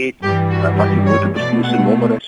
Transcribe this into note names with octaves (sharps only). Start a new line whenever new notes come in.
G2 E3 G3 G4
F#4
G4
C#5
B2 A3 D5
F#5